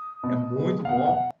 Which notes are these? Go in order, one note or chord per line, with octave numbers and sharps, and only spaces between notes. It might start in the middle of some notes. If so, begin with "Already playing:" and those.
Already playing: D#6
B2
G#3 B3
F5
B2 F#5
F#5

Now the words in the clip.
É muito bom.